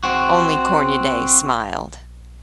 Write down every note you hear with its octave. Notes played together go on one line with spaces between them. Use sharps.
C4 F#4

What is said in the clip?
Only Cornudet smiled.